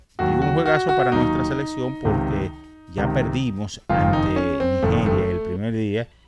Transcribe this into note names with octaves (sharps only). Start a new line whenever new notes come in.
D#2 D#3 F#3 F#4
F#4
F#4
F#4
D#2 D#3 F#3 D#4
C#2 C3 D#3
C#2 C3 D#3
F#1 F2 D#3 F4
D#4
C#4
C4
F#1 F2 D#3 A3
A3